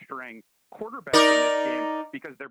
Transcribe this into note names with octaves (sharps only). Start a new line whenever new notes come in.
D#4 A#4 D5